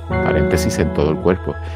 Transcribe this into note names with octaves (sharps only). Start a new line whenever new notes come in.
D#2 F#3 F#4 F#6 C7